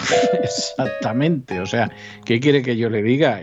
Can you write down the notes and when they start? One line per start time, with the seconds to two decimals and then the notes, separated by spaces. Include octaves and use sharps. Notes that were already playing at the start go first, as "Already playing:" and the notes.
0.11 B4 D5 E5 F5
0.85 C#5 D#5
1.48 G#2 G#5